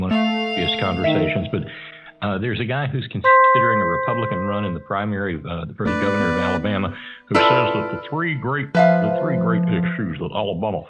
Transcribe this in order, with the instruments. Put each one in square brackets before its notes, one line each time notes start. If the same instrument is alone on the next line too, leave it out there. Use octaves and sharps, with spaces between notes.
[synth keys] A3 [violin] F5 F7
[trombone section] D#3 [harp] E5
[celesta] C5 C6 G6 B6
[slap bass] A3 D4 [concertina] B4 D5
[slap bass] B3
[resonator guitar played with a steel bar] E4 F4 A4 B4 D5
[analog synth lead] F3 [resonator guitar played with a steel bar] B4 E5 F5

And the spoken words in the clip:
one of the previous conversations, but uh, there's a guy who's considering a Republican run in the primary uh, for the governor of Alabama, who says that the three great the three great issues that Alabama